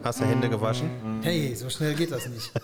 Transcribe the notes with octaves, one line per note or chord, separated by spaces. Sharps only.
C3
B2
A2